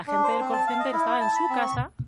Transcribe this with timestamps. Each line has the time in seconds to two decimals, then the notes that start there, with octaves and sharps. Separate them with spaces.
0.07 D4
0.24 C5
0.41 C4
0.53 A5
0.67 F5
0.80 D#5
0.92 E4
1.04 E4
1.21 A5
1.36 B5
1.50 C4
1.62 C#6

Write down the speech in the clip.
agente del call center estaba en su casa